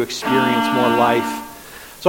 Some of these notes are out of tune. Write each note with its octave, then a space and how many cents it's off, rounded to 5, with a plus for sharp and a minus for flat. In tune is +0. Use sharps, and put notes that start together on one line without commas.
A#3 -35 D4 +0